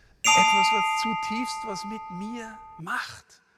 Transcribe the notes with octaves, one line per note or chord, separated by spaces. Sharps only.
A5 D#6 C7 D7 F7